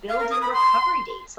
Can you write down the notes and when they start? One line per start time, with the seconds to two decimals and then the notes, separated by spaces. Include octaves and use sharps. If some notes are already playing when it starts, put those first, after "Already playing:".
0.09 F5
0.20 A#4
0.31 D#6
0.42 B5
0.53 C6